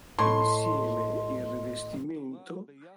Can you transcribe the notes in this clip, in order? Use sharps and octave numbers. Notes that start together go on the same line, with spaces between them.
A2 D#5 C6